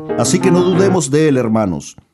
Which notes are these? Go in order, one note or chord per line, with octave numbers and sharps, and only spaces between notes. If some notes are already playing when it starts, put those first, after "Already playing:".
Already playing: D#3
A#3 D#4 G#4
C3
F3 C4
A#1
A#2 F#3 C4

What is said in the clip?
Así que no dudemos de Él, hermanos,